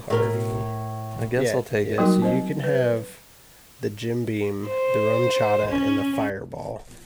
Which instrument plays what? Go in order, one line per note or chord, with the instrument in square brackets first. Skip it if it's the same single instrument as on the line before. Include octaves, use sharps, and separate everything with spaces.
[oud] A2 A#4
[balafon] F#3 G3 A#3 D#4 F#4 A#4
C4 C5 D#5
B4
[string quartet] C5
C#4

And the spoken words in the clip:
Cardi. I guess I'll take yeah, it. So you can have the Jim Beam, the RumChata, and the Fireball,